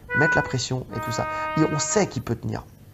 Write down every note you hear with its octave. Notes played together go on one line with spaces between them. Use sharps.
B4
D#4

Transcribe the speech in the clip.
mettre la pression et tout ça. Et on sait qu'il peut tenir.